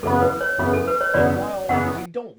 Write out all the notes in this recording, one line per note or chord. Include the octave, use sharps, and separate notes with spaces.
F#2 C#3 E3 B3 A4
B4
C#5
F#2 C#3 E3 B3
A4
B4
C#5
F#2 C#3 E3 B3 D5
F#2 C#3 E3 B3 F#5